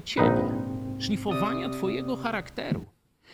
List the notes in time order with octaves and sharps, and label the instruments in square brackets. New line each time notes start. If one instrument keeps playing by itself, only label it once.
[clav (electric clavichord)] A#1 D#4 B4 [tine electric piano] G#2 C3 C4
[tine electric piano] C3 D5 D#6